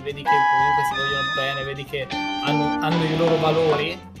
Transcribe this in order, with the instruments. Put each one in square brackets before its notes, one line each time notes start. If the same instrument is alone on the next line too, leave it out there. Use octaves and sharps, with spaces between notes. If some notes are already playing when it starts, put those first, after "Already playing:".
[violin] G#5 B5
D#6 A6
[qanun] D4 [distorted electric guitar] G5
[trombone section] A#3 [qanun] D4
[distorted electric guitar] C2 G#2 [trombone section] B2 E3 [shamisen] B4 A5
[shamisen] E4 F4
G#3 F#4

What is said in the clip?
vedi che comunque si vogliono bene, vedi che hanno, hanno i loro valori,